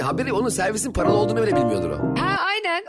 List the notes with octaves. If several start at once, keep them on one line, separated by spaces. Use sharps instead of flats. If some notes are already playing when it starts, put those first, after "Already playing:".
F2 C3 D#3
D#4
C2 A#2 D4 F4
D4 F4
C2 C3 D#3